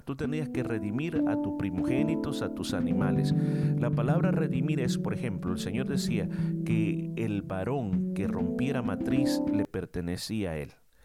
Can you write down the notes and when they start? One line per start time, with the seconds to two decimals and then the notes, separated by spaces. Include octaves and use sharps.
0.24 B3
0.55 E4
1.16 D4
1.78 D4
1.88 E4
1.98 A3
2.09 C4
2.70 C4
2.80 B3
2.91 G3
3.01 D3
3.16 D3
3.31 E3
3.63 D3
3.93 D3
4.08 E3
4.24 F#3
4.55 E3
4.85 F#3
5.47 A3
5.77 G3
5.93 F#3
6.08 E3
6.39 E3
6.70 E3
7.93 F#3
8.24 A3
8.39 B3
8.85 C4
9.01 E4
9.10 C4
9.16 D4
9.47 D4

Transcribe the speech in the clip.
Tú tenías que redimir a tus primogénitos, a tus animales. La palabra redimir es, por ejemplo, el Señor decía que el varón que rompiera matriz le pertenecía a él,